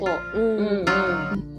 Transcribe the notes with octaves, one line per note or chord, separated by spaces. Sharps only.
F4
F#3 D#4 F4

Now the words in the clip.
そう。うんうんうん。